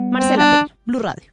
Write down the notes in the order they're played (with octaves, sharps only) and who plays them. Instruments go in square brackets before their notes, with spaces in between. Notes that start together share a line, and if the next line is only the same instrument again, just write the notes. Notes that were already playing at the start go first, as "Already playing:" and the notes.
Already playing: [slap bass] G3 B3
[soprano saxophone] C4
D4